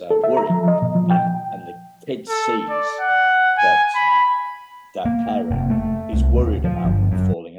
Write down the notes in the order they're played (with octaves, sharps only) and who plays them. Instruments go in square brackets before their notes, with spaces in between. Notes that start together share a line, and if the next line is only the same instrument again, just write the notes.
[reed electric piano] A4
E5
A#5
F3
D#5
A#2
F3
G5
[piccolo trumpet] A4
D5
F#5
G#5
B5
[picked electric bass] A#3
F1
A3
C2
D#1
F3
G1
F#2